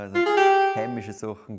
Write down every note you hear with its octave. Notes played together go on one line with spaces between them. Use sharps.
F4
G#4
G4